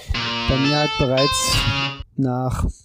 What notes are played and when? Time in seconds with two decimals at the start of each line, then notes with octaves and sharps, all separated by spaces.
0.15 A#2
0.65 A4
1.18 C5
1.52 C#3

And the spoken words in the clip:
bei mir hat bereits nach